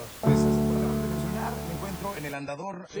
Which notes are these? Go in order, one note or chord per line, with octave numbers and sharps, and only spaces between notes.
D2 F#3 A3